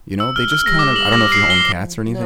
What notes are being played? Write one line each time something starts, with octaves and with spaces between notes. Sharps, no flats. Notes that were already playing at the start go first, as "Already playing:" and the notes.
E6
F6
F6
A#6
D6
F#7
A#6
C7
G7